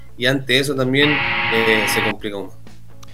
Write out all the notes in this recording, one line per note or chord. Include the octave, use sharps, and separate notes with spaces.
A#2 C#4